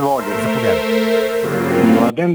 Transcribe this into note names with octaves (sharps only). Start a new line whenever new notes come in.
A3 A#4 C5 E5
G2 C#3 F#3 A#3 C4 F4